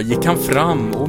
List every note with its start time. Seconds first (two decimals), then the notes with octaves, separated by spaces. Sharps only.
0.10 C3 E3 G3 C4 A#4
0.30 G#4
0.50 G4
0.69 G#2 E3 G#3 B3